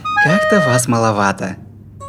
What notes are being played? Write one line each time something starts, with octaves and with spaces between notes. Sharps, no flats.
D#6
G#5
D#5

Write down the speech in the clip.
Как-то вас маловато.